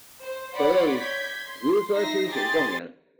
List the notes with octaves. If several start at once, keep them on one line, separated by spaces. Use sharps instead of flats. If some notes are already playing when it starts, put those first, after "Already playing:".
C5
C#5 D5 F#5 B5 C6
G6 G#6 B6
C6
D#4 E5 A#6 C7
G4 G#4 C6 A6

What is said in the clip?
所谓如说修行供养，